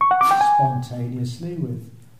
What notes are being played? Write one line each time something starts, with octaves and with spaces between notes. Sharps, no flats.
C#6
F#5
D6
G5
G#5